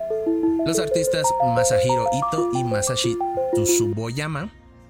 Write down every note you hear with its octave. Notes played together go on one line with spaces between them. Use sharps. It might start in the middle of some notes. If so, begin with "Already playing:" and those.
Already playing: E5
A4
E4
E4
E5
A4
C5
C5
A#5
F5
C5
C5
A#5
F5
D6
F4
G5
C5
D6
F4
G5
C5
F4
F4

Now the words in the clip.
Los artistas Masahiro Ito y Masashi Tsuboyama,